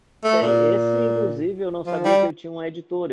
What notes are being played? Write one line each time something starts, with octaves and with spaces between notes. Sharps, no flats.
A3
A#2
F3
G3